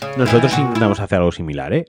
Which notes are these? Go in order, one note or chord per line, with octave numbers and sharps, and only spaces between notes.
C#3
D#3 E3 E4
A#2 F#4
E4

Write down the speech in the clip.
Nosotros intentamos hacer algo similar, ¿eh?